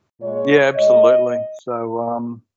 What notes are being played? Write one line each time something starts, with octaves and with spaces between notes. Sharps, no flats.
A#2 G#3 C#5
A#2 G#3 D#5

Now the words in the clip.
Yeah, absolutely. So um,